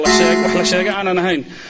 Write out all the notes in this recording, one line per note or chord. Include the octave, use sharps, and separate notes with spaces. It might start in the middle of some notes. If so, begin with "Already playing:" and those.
G#3 A3 F4 F#4 E5